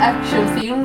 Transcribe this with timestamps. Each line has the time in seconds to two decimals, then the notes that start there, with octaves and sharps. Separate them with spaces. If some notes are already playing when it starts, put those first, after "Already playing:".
Already playing: D2 D3 C4
0.12 D2
0.31 F3 D4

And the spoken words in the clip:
actionfilm,